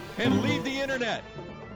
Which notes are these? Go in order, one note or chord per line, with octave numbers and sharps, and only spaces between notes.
C3
G2
C3
A2
E3